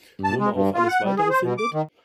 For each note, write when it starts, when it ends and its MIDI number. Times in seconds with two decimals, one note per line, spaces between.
0.24 0.35 81
0.39 0.49 56
0.54 0.70 43
0.75 0.88 65
0.88 1.02 78
1.04 1.15 55
1.17 1.28 68
1.30 1.40 72
1.43 1.54 47
1.58 1.70 86
1.73 1.82 51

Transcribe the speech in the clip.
mhm. wo man auch alles weitere findet.